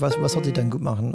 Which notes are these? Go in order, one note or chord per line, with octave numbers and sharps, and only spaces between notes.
A#4
F3